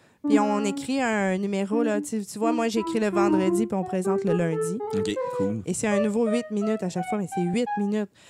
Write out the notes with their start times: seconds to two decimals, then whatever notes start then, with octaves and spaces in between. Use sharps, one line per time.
0.24 D4
0.32 C#4
1.72 D4
2.43 D#4
2.76 E4
3.12 F4
3.28 D#4
3.37 E4
3.46 F4
3.82 F#4
4.05 G4
4.28 G#4
4.52 A4
4.80 G#4
4.87 A4
5.16 C5
5.21 B4
5.91 D5
6.26 D#5
6.61 E5
6.97 F#5
7.32 G5
7.66 G#5